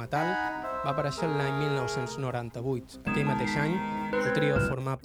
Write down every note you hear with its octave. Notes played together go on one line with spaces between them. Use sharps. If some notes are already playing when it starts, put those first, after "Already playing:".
D#4 F#5 G#5 A#5 B5
C5 E5
A3 G#4 A#4
D#3 G#3 A3 B3 D#6 G#6 E7
A5
B6 C7
C4 B4
G#6
C#2 A2 E3 F#3 F6 E7